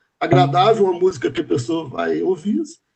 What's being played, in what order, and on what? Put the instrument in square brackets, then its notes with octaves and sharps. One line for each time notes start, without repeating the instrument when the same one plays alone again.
[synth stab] C#3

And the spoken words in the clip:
agradável, uma música que a pessoa vai ouvir,